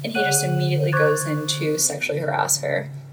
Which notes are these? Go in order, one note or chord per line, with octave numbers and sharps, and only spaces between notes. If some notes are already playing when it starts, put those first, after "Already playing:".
G#4 C#5 F#5 F#6 D#7 F#7
C5 C#6 D6 F#6 G#6 A6